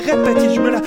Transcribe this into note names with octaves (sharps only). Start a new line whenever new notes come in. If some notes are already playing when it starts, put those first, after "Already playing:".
Already playing: F4
A#3 C#5
C5
A#3 C#4 C#5
C4 D#4 C5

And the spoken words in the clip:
répète, je, me